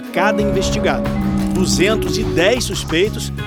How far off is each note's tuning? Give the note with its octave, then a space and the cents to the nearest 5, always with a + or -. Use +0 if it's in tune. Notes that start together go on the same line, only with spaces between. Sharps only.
G#3 +0 C#4 +0 C#5 +45
G3 +0 D#4 +0
D4 +0 F#4 +0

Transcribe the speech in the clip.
cada investigado. 210 suspeitos